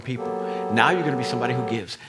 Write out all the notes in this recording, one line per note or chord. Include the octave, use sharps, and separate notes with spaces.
F#3 A#3 B3 G4 A4